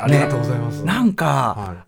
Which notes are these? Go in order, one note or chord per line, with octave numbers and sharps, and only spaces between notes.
D3 F#4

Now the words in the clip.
ありがとうございます。なんか、はい。